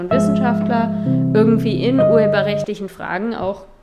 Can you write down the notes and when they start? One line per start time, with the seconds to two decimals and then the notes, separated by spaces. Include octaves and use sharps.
0.11 G#2 F3 G#3 E5
1.05 C3 E3 G3 C4
1.98 G2 D3 G3 D#5